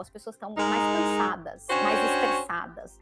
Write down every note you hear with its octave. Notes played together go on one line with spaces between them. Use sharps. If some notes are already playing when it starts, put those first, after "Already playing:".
G#3 D#4 A#4
C#4 D4 F#4 C5 C#5 G5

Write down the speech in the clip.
As pessoas estão mais cansadas, mais estressadas.